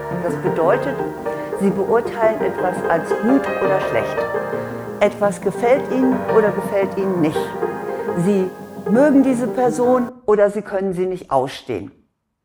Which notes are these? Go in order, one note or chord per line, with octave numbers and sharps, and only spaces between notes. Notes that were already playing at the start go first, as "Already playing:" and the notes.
Already playing: D2 A#4 D5
F3
D3
F3 G4 A#4
D3
G#4 C5
D2
D#3 G4 A#4
G#1
A#4 D5
D#3
G#3 G#4 C5
G2 G#4 C5
G2 G4 A#4
G3 F4 G#4
G#1 F4 G#4
G2 G4 A#4
D#3 G#4 C5
G2
G#4 C5
G#1
G3 G#4 C5
G3 D5 F5
G3 C5 D#5
D#5
D3 A#4 D5
D2 C5 D#5
G3 C5 D#5
D#5
A#1 A#4 D5
G#3 G#4 C5
A#2 G#4 C5
A#2
G#3
A#2
F3
G1
G2 G4
G#4
G1 G4 A#4
G1 G#4
G4 A#4
G2
F3 A#4 D5
F3
G2
G2
G1
F3
G#1 G4 A#4
G3
F4 G#4
G#1
G3 C5
A#4
G#2 G#4 C5
G3
G#1
G2
G2
G#4
F3 G4 A#4
G2
D3
G3
D#3
F1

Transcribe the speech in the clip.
Das bedeutet, Sie beurteilen etwas als gut oder schlecht. Etwas gefällt Ihnen oder gefällt Ihnen nicht. Sie mögen diese Person oder Sie können sie nicht ausstehen.